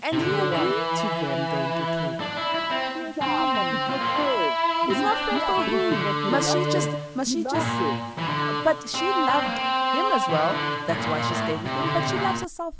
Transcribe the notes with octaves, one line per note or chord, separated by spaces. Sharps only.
C3
D3
E3
D4
E4
E4
C4
C4
C4
F4
A#3
C4
D4
E4
C4
D4
E4
A3
D3
A2
A#2
E3
D3
C4
D4
C4
A#3
C4
E3
D3
A2
A#2
A#2
A2
C3
D3
C3
C3
A#2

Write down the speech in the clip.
And she's he agreed to them, don't Tutuko. He agreed. Yeah, but it's not fair. It's he, not fair for who? Must she just? Must she just? But she loved him as well. That's why she stayed with him. But she loves herself